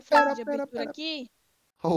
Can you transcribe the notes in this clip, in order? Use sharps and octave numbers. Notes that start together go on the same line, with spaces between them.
A5 E6 G#6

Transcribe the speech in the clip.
Pera, frase pera, de pera, abertura pera. aqui. Oh,